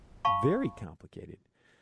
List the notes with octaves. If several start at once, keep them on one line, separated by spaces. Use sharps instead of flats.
F5 A5 B5 C#6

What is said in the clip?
very complicated.